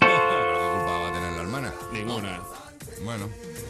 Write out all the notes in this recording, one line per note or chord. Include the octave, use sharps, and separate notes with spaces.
F4 F#4 A4 C5